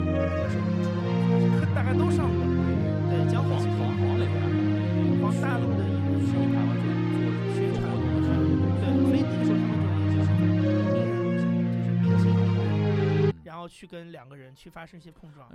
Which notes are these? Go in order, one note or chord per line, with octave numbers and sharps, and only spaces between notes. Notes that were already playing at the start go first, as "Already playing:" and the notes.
Already playing: F2 D#3 D#5
C#5
G#2 F3 C5
A#2 F3 A#4
G2 D#3
F4
F2 C3 F3
G#2 D#3 D#4
F4
G#2 D#3 F4
G2 D#3
G#2 F3 D#4
A#2 F3 C#4
C#4
G2 D#3
A#2 F3 C#4
A#2 F3 D#4
A#2 F3 G4
F2 C3 D#3 D#4
C4
G2 F3
C#4
A#2 F3 D#4
G2 D#3
D#4
G#2 F3
C#5
A#2 F3 C#5
A#2 F3
G#2 F3 A#4
G#2 D#3 G#4
G4